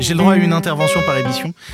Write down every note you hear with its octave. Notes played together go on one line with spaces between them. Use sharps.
G3
C#5
C4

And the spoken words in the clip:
J'ai le droit à une intervention par émission.